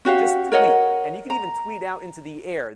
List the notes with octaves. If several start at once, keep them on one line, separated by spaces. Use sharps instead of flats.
C#4 F#4 G4 F5
A#4 C#5 D#5 F#5
A#5